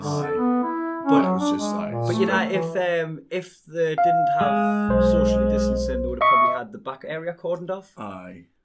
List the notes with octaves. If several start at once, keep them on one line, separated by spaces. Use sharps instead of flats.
D3
A4
B3
E4
C#4
F#3
D4
G#3
A#2
A3
A3
E3
F5
G#3
B1 C5
D#5 E5 C#6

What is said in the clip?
Aye, but, but it was just aye. But you know, if um, if they didn't have socially distancing, they would have probably had the back area cordoned off aye,